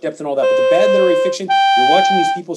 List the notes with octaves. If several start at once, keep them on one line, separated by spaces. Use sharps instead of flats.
C5
G5